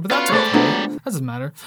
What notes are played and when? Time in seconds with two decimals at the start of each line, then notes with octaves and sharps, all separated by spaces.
0.11 B3 C#4 F4 F#4 D5 B5
0.32 G#3 A3 G#4 C5 D5 A5
0.54 F#3 A3 B3 D4 F4